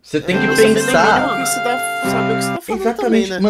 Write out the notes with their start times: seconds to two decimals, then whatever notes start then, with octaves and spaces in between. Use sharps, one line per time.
0.31 D3 G3 C4 C5
0.74 C5
1.17 F5
2.02 C3 G3 C4